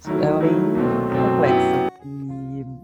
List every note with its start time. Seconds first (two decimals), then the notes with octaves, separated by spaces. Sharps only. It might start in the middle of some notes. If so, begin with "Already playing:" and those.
0.05 D#3 F#3 A3 E4
0.40 D#3 F#3 A3 E4
0.75 C2 B2 F#3 A3 C4
1.09 C2 B2 F#3 A3 C4
1.45 F#2 F#3 B3 E4 G4